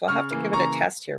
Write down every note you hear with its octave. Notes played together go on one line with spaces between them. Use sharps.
C#3 C#6 F6
E3 A#3
C#3 A#5 C#6